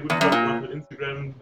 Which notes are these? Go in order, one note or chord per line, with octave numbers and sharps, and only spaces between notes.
E2
F#2
A#2